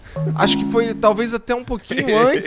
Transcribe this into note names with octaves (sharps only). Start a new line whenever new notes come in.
D#3
G#3 C#4 F4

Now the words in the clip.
acho que foi talvez até um pouquinho antes.